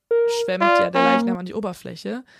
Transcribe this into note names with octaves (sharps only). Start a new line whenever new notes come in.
A#4
F4 D5
A#3 C#4